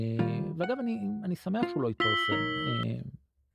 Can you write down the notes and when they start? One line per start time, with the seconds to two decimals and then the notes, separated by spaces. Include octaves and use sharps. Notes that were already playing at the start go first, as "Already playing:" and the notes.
0.19 D#3 G3 F4
0.64 F#5
1.63 F4
2.00 F4 E6 B6 G7
2.32 D#4 A#4 C#5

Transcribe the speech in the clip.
ואגב אני אני שמח שהוא לא התפרסם. Uh,